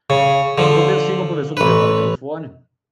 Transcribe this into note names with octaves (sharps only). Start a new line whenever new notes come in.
C#3
D3 F3
A1 B4